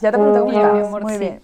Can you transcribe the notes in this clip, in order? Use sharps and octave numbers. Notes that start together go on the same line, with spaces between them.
G#3
G#3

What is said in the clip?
Ya te pregunté cómo bien, estás. Mi amor, Muy sí, bien.